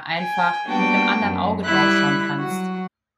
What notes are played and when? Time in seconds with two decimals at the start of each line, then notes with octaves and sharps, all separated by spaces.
0.14 G5 G#5
0.65 G3 A#3 B3 D4 F#4 G5
1.22 F#2
1.64 G3 E4 B5 F#6
2.41 F#3 F#4